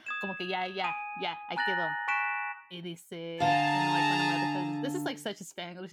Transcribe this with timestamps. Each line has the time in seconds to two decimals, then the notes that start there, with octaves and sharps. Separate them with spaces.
0.06 D#6 G#6 E7
0.84 G#5 D#6 D#7
1.56 G#5 A#5 F#6 A6 A#6 F#7
2.08 G#5 C#6 F#6 B6 D7 E7
3.40 D3 G#4 F5 A5 A#5